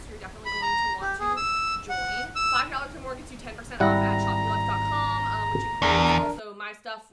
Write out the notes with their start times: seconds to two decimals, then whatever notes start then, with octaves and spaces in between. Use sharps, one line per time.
0.45 B5
0.62 A#5
1.01 G4
1.20 G#4
1.37 E6
1.89 F#5
2.36 E6
3.80 G#1 G3 E4 F#5 A#5 A#6
5.82 E2 D4 A#4